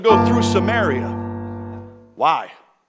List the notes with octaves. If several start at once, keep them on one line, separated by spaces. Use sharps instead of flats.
G1 A#3 A5 D6